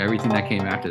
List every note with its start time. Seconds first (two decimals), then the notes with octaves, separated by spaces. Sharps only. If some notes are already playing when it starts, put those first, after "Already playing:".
Already playing: C3
0.08 F3
0.19 F3
0.24 F#3
0.30 G#3
0.36 G3
0.59 A#3
0.66 C#3
0.71 C3 B3